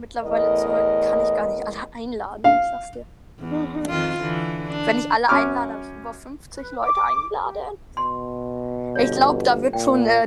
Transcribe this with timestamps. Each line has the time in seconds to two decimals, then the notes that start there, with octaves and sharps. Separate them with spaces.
0.24 E2 A2 A#4 D#5
2.44 F5
3.39 E2
3.89 F2 D#3 F4
4.20 D3 E3
4.67 D4
5.29 F#2 C#4 C#6 D6 F6
6.54 B4
6.80 D6
7.42 G4
7.97 B2 C6
8.96 G1 C#5 F5
9.73 A#2 G5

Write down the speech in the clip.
mittlerweile zurück, kann ich gar nicht alle einladen. Ich sag's dir. Mhm. Wenn ich alle einlade, habe ich über 50 Leute eingeladen. Ich glaube, da wird schon äh,